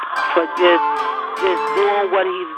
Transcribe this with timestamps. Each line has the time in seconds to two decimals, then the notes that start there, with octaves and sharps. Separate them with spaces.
0.16 D4 G4 G6
0.57 D4 A4
0.96 A3 C4 G4
1.36 A3 D4 A4 F6
1.57 E6
1.67 C6
1.77 A3 E4 G4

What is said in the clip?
for just just doing what he's